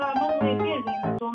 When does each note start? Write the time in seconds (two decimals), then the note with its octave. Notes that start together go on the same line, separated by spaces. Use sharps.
0.02 G#5
0.16 G5
0.29 D#5
0.41 G#2
0.59 G#4
0.71 C#6
0.87 G5
1.03 A1